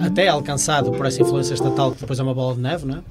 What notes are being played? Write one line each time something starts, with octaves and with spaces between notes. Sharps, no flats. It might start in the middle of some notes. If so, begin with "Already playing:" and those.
Already playing: G2 D4
C2 C3 F3 G4 B4
F4 A4
E4 G4